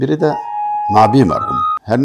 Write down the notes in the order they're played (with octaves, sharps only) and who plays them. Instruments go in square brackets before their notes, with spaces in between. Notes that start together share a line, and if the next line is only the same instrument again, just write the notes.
[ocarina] G#5
A#5
G#5
D#6
E6
D#6